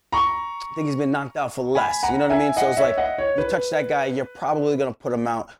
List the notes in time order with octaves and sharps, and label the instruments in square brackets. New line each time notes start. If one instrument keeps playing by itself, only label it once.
[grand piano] A#5 C#6
G#5 B5
F#5 A#5
E5 G#5
D#5 F#5
C#5 E5
D#5 F#5
C#5
B4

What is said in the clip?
I think he's been knocked out for less. You know what I mean? So it's like you touch that guy, you're probably gonna put him out.